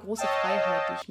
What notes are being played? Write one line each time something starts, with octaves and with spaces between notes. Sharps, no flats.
C#5 D#5 F5 G5 A5 E6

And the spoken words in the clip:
große Freiheit, die ich